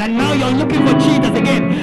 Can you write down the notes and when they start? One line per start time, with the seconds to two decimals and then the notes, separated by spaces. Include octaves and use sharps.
0.17 A#2 G3 A#3
0.75 C3 D#3 G#3 C#4 E4
1.34 F3 A3 C#4